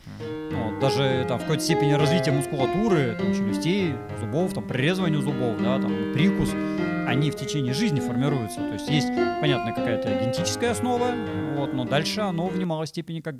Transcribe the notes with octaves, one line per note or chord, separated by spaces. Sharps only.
D#3
G2
G#4
F3
D#4
G#4
C3
F4
F4
F3
G3
D4
G#2
G#2
G3
D#3
G3
D#3
G3
D#3
G3
D#3
F3
G#3
G#3
G#3
B3
F4
D4
B3
F4
F4
C4
C4
G#2
G#2
D#3
G#2
D4
G3
G3
D#3